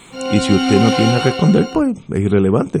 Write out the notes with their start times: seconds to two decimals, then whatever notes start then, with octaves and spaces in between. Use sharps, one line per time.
0.15 C4 C5 F#5 F6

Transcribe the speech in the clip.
Y si usted no tiene que esconder, pues es irrelevante.